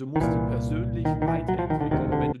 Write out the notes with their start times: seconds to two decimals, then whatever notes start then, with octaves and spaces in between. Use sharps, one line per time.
0.16 D#3
0.20 C2 A#2 E3
1.05 D#3
1.22 D#3
1.28 E3
1.48 F#3
1.59 F3
1.70 D#3
1.81 D3
1.91 E1 D2 C3 D#3
2.12 D3